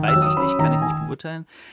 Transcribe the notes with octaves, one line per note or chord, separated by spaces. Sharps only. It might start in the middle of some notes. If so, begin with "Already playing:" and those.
Already playing: D#3
E6
F#3
D#6
C#4 B5
D#3 A#5
D#3 G#5